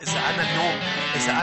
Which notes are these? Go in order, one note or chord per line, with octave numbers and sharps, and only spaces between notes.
E3 G3
G#3 C4
F#3 A3
D3
B2